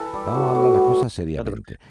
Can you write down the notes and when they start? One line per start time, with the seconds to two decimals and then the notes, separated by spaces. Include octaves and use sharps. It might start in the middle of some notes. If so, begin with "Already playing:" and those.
Already playing: E3 A4 B4
0.14 G3 G4
0.34 A2 F#4
0.55 A2 F#4
0.75 G3